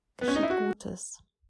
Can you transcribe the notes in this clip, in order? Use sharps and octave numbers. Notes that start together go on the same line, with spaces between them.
B3
C#4
D#4
E4
F#4